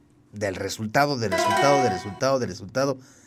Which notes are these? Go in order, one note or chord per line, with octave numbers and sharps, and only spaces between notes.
E4
F4
B4
G5
F#4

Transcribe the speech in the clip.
del resultado, del resultado, del resultado, del resultado,